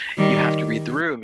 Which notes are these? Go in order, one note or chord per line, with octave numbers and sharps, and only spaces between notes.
D#3 G3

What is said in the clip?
you have to read the room.